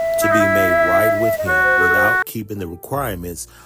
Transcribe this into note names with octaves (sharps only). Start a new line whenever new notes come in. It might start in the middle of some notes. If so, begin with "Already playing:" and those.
Already playing: E5
E4
D#4
E4
D#5
F#4 C#5
C5
A4
A4
C5